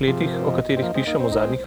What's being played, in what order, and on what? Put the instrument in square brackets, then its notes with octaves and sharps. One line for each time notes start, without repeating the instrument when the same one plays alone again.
[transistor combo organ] C3 F3 [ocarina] G#4
[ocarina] A#4
A#4
D#5
[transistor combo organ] C4
F3 A#3
G#3 C4
A#3 D#4
[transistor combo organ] C4 [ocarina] C5
[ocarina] D#5
[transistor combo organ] D#4 [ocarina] C5
[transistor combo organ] G#3 C4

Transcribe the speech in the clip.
letih, o katerih pišemo v zadnjih